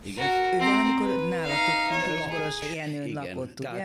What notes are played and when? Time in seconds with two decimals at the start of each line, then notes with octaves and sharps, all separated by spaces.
0.16 F#4 A#4
0.59 C4 A#5
1.02 B4
1.43 D#4 F5
1.90 C#5
2.31 G#4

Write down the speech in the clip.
Igen. Ő valamikor nálatok Pilisboros Jenőn lakott, ugye?